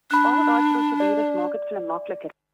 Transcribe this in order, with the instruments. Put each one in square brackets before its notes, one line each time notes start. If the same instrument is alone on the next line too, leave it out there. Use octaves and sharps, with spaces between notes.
[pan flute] D4 [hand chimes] B5 F#6
[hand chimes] D5